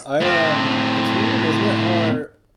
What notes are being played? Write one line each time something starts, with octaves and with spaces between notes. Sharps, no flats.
A2 C4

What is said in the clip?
I um. It's weird, isn't it? How our,